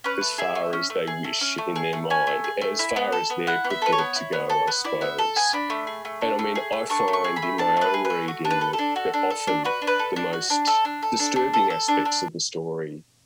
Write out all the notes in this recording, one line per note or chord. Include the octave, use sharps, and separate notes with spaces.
C#4 B4
A3
G#4 E5
A3
C#4
A3
G#4
A3
C#4
A3
G#4
A3
C#4 G#5
A3
G#4
A3
E4
B3
A4
B3
E4 F#5
B3
E5
A4 B4
C#5
B3
E4
B3
A4
B3
E4 D5
B3 E5
A4
B3 G#5
D4 B5
A3
G#4
A3
D4
A3
G#4
A3
D4 C#6
A3
C#6
G#4
B5
A3
D4 A5
A3 B4
G#4
B4
A3
F#4
D4
B4
A4
A4
D4
F#4
D4
A4
D4
F#4 B4
D4
B4
A4
D4
F#4
D4
A4
D4
A4
D4
D4
A4
A4
D4
D4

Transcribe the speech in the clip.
as far as they wish in their mind, as far as they're prepared to go, I suppose. And I mean, I find in my own reading that often the most disturbing aspects of the story